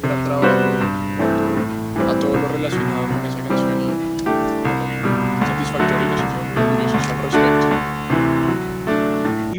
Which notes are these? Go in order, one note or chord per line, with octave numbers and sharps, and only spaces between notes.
C3
G3 B3 F#4 C5
G2
E3 A3 C4
A2
E3 G3 C4
C2
B2 F#3
C3
E3 G3 C4
E3
A3 D4 G4
C2
B2 G3
D2
D3 F#3 A3
C2
B2 A3
D2
D3 A3 D4 F#4
D2
C3 E3
F#3
A3 D4
A2